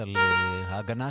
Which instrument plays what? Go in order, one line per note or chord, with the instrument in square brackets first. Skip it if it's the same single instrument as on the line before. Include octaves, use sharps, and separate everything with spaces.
[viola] A#4